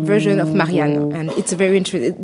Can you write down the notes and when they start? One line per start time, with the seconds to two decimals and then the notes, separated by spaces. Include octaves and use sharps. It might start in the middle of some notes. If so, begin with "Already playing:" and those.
Already playing: D#3
0.73 D3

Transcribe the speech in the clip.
version of Marianne, and it's very interesting.